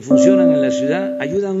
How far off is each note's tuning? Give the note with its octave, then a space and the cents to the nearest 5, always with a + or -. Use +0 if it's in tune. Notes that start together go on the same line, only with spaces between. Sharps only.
C4 +0 D5 +0